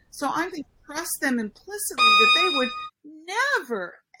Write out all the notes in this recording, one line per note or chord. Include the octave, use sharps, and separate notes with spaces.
D#6